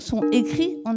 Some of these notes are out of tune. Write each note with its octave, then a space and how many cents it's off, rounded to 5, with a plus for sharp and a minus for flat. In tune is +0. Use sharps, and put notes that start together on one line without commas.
D4 +20 A#4 +0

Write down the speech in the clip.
sont écrits en